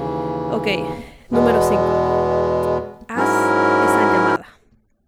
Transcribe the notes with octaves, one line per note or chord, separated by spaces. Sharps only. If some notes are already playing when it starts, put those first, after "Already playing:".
Already playing: D#2 C#3 E3
E2 B2 G#3 B3
G#2 F#3 C#4 E4 A#4